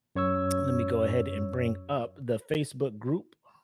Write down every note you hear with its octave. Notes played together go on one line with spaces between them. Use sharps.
F#2 C#5 C#6 E6